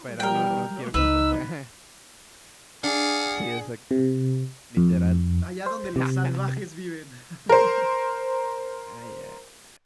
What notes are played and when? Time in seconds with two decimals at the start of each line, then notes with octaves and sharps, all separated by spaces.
0.20 G3 A#4 G5
0.94 C#2 D#4 B4 E6
2.84 D4 G#4 F5 F#5
3.91 C3
4.77 F2
5.66 C5
5.96 C3
7.49 A#4 C5